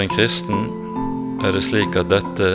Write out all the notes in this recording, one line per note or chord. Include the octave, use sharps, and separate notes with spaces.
F3 B5
A3 B5
C3 A5
C3 C6
F3 B5
C4 B5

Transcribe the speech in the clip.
en kristen er det slik at dette